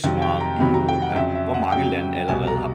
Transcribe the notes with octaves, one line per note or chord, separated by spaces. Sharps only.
F2 C3 D#3 F#3
G5
A#5
F2 C3 D#3 F#3 B5
A#5
G5
F#5
F2 C#3 F#3 E5
E5
F#5
F2 C#3 F#3 G5
C2 B2 G3 G#5
A#5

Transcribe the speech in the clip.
så meget i Europa, hvor mange lande allerede har